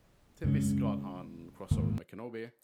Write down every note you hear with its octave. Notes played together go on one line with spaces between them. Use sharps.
F#2 C#3 G#3 C#4
G#2 D#3 A#3